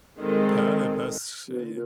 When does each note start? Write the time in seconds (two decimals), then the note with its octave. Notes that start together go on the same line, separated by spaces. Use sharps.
0.20 D#3 G3 G#3 C4 A4 D#5